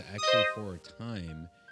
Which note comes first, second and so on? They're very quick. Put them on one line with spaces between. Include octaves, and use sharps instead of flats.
D#6 D#5 C5